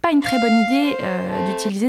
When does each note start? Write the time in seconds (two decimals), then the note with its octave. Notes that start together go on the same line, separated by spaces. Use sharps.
0.22 F5
0.84 C5
1.29 A3 C4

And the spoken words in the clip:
pas une très bonne idée euh, d'utiliser